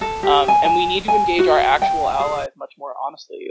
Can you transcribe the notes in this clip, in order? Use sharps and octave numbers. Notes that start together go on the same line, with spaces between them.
A4
G4
G#5
G#5
G#5
F#4
G5
G#4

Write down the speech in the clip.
Um, and we need to engage our actual allies much more honestly.